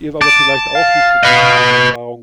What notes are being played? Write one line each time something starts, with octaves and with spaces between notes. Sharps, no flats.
A5 D6
F5
B4 D#5